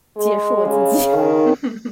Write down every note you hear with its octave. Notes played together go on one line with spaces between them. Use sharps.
G#3
C#3
D#3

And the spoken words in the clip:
结束我自己。